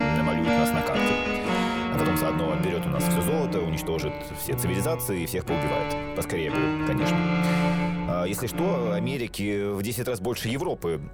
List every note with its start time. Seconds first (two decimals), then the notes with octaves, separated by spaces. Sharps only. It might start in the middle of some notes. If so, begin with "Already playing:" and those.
Already playing: A#3 D4
0.43 A#3 D4
0.93 G#3 B3
1.44 F#3 A#3
1.95 D#3 F#3
2.45 D3 F3
2.95 D3 F3
3.46 D#3
3.97 D3
4.47 B2
5.47 D3
6.48 D#3
6.99 D3 F3
8.50 D3 F3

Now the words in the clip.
намалюет нас на карте. А потом заодно отберет у нас все золото, уничтожит все цивилизации и всех поубивает. Поскорее бы, конечно. А, если что, Америки в 10 раз больше Европы.